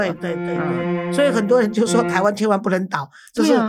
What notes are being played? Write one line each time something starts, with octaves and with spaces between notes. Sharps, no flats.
F3
F3